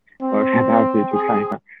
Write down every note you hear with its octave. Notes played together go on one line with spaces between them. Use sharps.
C4
G#4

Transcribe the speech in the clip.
呃，这大家可以去看一看。